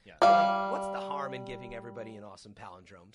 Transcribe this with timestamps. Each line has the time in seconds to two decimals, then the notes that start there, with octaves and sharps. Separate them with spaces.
0.22 G3 F5